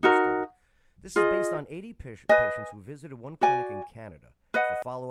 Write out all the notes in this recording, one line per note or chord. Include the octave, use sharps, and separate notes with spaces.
D#4 F#4 A#4
F4 G#4 D#5
B4 D#5 G#5
F#4 D5 G#5
B4 D#5 F#5